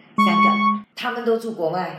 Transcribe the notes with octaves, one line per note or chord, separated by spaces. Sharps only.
G#3 C#6